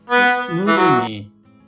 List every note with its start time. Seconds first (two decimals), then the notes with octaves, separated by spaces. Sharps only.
0.10 B3
0.67 E3
0.77 F#3